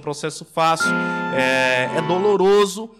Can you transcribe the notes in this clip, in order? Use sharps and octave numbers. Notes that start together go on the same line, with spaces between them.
F3 G#3 B3 A5 F6
C3
A3 E4 F#4